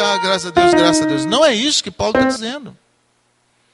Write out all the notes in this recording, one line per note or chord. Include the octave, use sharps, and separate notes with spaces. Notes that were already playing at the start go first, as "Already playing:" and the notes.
Already playing: A#4
F4
D#4
C4